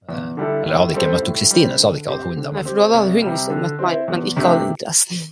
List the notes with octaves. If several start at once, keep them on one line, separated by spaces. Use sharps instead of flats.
E2
D3 G3 E4 A4
A2
G3 C4 A4 C5
A2
G3 C4
D3
C4 G4 C5
D3
C4 G4
C2
C3 G3
D3
C4 E4
E2
C3 A3 D4 G4